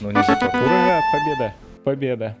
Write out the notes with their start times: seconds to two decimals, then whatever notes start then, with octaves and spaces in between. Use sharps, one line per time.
0.15 B3 D4 F#5
0.28 A3 C#4
0.41 B3
0.54 B3
0.66 A5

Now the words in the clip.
но не запорол. Ура, победа, победа,